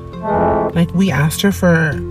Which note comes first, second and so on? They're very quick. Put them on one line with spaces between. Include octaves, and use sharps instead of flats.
A3 G#3 E3 F2